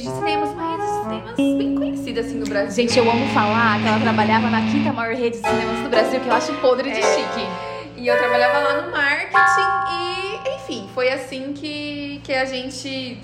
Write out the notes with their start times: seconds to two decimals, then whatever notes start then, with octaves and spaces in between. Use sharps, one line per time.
0.04 C3
0.21 G#4
0.57 E4
0.78 G#4
1.04 A3
1.39 C#4
2.91 A2 G#4
5.44 B1 F#4 A4 E5 G#5
5.93 C#4 E4 F4 G4 C5 E5
6.30 D#4 B4 C6 D#6
7.02 G4 A4 C5 C#5 F5 F#5
8.07 B4 D5
9.34 G5 C6 C#6 F6 G#6 A6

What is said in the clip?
de cinemas, uma rede de cinemas bem conhecida assim no Brasil. Gente, eu amo falar que ela trabalhava na quinta maior rede de cinemas do Brasil, que eu acho podre de É. chique. E eu trabalhava lá no marketing e, enfim, foi assim que, que a gente.